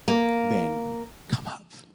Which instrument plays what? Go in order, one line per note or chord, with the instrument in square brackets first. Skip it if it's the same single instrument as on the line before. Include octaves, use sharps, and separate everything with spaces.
[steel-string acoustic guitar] A#3